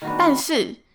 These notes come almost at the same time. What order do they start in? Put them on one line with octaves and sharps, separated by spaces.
D#3 F#4 B3 D4